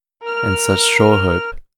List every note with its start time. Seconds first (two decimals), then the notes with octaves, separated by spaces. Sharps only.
0.22 A#4 F6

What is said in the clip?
and such sure hope,